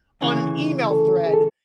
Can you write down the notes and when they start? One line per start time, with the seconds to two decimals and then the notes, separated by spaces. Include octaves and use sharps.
0.21 D2 C#3 E3
0.91 A4
1.26 G#4
1.34 A4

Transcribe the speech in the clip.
on an email thread